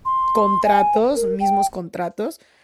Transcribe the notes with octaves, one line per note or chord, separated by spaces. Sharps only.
C6
G#5
A#4
G5